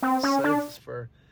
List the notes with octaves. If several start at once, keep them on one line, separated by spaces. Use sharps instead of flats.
C4
C#4
D4